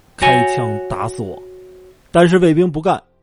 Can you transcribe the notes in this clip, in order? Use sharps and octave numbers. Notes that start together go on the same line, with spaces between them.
F#4 C#5 G#5